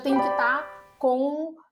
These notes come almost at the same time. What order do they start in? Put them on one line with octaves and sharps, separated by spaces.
C5 G4 G5 B5 D5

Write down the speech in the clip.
tenho que estar tá com